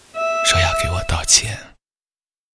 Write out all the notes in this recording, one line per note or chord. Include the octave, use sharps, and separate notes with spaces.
E5